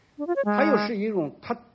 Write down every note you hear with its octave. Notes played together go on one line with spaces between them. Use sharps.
D4
F4
C#5
G#3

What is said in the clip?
他又是一种他。